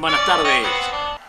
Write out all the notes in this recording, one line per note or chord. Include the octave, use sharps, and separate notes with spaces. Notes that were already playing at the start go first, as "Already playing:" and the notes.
C#4 D5
C#5 D#5 G5
B3 C4 F#5
D4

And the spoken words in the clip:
Buenas tardes.